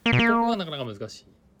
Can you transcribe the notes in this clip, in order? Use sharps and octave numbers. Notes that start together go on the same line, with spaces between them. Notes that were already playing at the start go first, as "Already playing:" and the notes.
A#3
B2
A#3